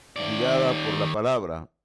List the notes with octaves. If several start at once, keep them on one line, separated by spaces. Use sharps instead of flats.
D#2 D5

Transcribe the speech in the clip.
guiada por la palabra.